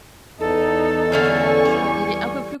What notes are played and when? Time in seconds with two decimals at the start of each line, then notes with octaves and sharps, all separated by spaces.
0.40 E2 D#4 A4
1.12 D3 C#4 F5 G#5 C#6
1.65 G3